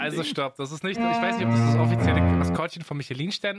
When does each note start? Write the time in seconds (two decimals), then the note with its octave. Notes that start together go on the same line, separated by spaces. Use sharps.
0.96 A#3
1.43 A#2
1.97 F2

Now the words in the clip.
Also stopp, das ist nicht, ich weiß nicht, ob das das offizielle Maskottchen vom Michelin-Stern